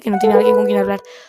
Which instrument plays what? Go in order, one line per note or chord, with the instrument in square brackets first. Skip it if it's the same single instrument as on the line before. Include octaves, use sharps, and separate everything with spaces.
[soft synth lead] F#5
A4
B4